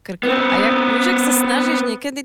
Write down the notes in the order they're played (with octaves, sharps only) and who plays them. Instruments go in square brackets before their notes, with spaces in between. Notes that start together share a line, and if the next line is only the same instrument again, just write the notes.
[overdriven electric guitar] B3 C4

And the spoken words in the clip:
krku a ja, vieš, ak sa snažíš niekedy